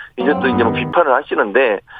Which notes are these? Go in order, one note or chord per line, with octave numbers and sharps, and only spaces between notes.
F#3 A#3
C4
G2
B3
G2
D#3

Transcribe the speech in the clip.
이제 또 이제 뭐 비판을 하시는데